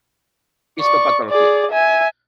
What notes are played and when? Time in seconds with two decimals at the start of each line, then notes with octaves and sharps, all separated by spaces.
0.80 D5 C#6
1.30 G#4 D5
1.71 E5 G#5